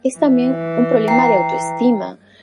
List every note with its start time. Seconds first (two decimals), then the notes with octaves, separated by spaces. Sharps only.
0.18 E3
1.08 G5 A#5 C7